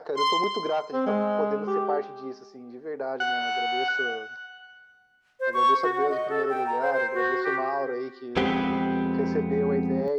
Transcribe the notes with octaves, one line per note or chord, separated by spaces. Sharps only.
C6
C4
G#3
G4
F#5
C5
C#6
F#4
F#5
D#5
A4
G5
A#5
C5
C5
F#4
G4
F2 G#3 B3 C4 G4 B4